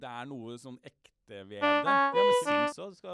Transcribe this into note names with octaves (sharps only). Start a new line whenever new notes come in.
D4
C#4
B4
D4